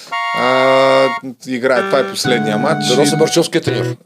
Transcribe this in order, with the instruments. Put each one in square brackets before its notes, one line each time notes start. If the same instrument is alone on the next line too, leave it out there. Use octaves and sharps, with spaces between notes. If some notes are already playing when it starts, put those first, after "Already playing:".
[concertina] F5 A#5 C#6 F6
[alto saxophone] G3
[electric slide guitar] D3 G#3 A3 [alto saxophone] F#5
[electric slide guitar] B2 E4 B4 [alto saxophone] F#4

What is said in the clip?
А, играе. Това е последния матч. Да, Росен Барчовски е треньор.